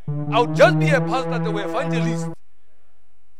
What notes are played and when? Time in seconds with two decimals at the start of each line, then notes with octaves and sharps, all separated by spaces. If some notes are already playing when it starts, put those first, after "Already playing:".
0.08 D3
0.27 D3
0.44 D#3
0.56 E3
0.63 D#3
0.90 E3